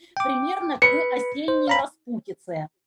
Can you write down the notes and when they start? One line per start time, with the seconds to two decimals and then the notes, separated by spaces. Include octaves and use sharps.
0.17 G5 D6
0.82 B4 B5 C#7
1.48 C5
1.68 F5 A#5 B5